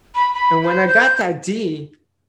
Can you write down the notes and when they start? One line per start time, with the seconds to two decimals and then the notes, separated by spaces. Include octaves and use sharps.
0.15 B5
0.34 B5
0.63 C5
0.88 G6